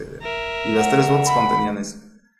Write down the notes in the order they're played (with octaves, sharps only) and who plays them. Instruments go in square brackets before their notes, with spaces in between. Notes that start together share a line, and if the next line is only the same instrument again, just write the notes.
[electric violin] A#4 E5
[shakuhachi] F#5
[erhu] B5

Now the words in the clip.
Y las tres fotos contenían eso.